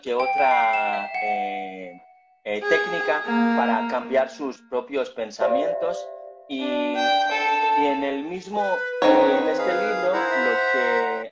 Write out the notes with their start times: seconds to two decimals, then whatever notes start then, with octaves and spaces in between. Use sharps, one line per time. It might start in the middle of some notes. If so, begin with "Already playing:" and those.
0.20 G5
0.38 G5
0.51 C7
0.73 E7
0.93 E5
1.15 F#5
2.63 G#4
3.25 A#3
5.41 G4 C5 D5 E5 F5
6.59 D4
6.95 G5
7.31 A4
8.56 B4
9.02 D#3 C4 B4 C#5
9.58 G#4 F5
10.13 E4 C5 F#5 A#5
10.30 E5